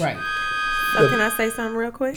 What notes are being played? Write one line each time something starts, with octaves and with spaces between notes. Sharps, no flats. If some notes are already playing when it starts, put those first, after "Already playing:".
D#6 G6 G#6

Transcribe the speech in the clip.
right. So can I say something real quick?